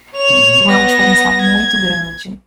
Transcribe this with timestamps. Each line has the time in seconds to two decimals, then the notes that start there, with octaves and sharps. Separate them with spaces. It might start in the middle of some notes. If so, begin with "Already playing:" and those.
0.15 C#5 F7
0.69 B3 A#6
1.41 G#6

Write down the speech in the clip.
Então é um diferencial muito grande.